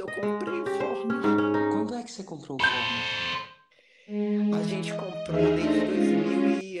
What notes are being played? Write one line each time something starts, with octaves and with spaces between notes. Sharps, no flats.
D#5
G#3
C#4
G4
C5
C#4
G#2
C#4
D#4
A4 C5 B5 G6
G#3
E3
D#5
D#2 E3 D#4 G#4 E5 F6
A3 D4 D#4 C5 A#6
G#3 C#4 F4